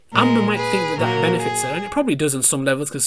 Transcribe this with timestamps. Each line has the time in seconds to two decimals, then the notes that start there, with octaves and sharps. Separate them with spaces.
0.13 A#2 G#3 A#4
0.55 G#4 B4
0.97 A#2 F#3 A#3 A#4
1.40 G#4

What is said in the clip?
Amber might think that that benefits her, and it probably does on some levels because